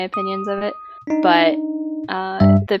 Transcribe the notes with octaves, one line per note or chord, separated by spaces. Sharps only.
D#6
D4 D#4
G2 G3 E5